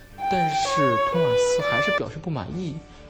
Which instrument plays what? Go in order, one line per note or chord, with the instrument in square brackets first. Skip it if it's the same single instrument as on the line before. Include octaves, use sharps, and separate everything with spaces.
[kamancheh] G5
C#5
B4
D5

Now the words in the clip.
但是托马斯还是表示不满意，